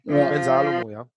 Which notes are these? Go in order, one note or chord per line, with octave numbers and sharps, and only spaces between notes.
F3